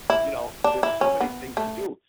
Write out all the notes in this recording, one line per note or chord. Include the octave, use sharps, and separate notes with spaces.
E4
D4
E4
C#4
B3
A3